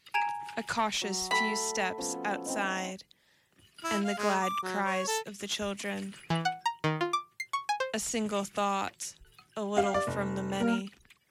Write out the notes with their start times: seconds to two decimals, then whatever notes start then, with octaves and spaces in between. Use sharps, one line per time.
0.14 G#5 A#5 G#6 D7 E7 F7
1.02 F#3
1.31 A3 A4 B5
1.98 F3 B3 C#4
2.46 C4 D#4
3.84 E4
4.04 F5
4.18 G#3
4.41 D6
4.62 F#3
4.85 C#5
5.07 A4
6.30 E3
6.45 F#5
6.66 A#5
6.84 D#3
7.01 F4
7.13 D6
7.40 C7
7.53 C#6
7.69 G#5
7.80 C5
9.77 G4 F5
9.94 D5
10.07 F1
10.60 A#3 A#4 F6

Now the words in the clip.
A cautious few steps outside, and the glad cries of the children. A single thought, a little from the many,